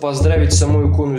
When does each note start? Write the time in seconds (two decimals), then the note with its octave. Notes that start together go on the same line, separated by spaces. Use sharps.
0.21 F2
0.36 E2
0.52 F2
0.69 G2
0.85 F2